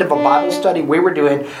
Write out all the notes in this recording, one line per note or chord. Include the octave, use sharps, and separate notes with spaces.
D4